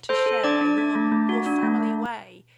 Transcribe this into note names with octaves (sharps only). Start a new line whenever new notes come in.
A4 C5 C6
A4
D4 D5 D6
D4
D4
A3
A3
F#4
D4
A3
A3